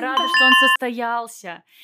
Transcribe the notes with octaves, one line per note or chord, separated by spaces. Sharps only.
C6
A6 F7
C6